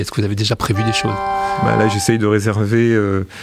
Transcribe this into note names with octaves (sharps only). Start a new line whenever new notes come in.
G4 D5 G5
G3 C6